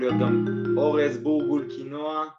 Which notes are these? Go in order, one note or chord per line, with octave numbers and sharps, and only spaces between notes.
A#2 F3 G#3 D#4
F4
G4
F4
F4
G4